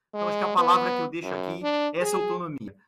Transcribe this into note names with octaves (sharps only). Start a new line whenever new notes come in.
G#3
B3
F#2
D4
G#4